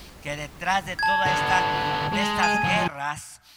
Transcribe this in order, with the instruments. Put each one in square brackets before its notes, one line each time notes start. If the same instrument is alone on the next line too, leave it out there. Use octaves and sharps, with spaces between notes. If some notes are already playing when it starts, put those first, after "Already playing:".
[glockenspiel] A5 G#6
[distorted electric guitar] D3 B3
[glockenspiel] A5
[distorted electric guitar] G#3
[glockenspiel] G#5 G#6 D#7
[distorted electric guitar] F3 F#3